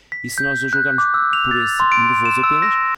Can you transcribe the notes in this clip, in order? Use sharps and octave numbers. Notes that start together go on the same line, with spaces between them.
B6
G6
F#6
D6
E6
F7
A6
C6
D7
E7
E6
A#6